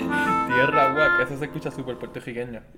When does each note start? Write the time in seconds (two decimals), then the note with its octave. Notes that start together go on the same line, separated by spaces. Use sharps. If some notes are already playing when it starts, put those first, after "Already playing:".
Already playing: F2 E3 A3 C4
0.10 D4
0.27 A4
0.50 B4
0.73 A4
0.96 F4